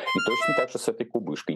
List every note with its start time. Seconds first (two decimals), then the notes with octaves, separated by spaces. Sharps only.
0.06 C6
0.18 F6
0.30 C6
0.41 E5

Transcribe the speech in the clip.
И точно так же с этой кубышкой.